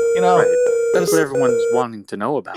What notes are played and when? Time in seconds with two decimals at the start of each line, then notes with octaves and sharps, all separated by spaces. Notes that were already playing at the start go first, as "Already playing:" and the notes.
Already playing: A#4
0.39 B4
0.67 A#4
0.94 G#4
1.08 G#4
1.35 B4
1.49 A#4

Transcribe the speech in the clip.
You know, right. That's just- what everyone's wanting to know about.